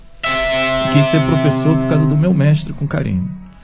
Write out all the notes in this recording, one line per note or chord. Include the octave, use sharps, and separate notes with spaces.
C3 E5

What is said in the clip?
Eu quis ser professor por causa do Meu Mestre com Carinho.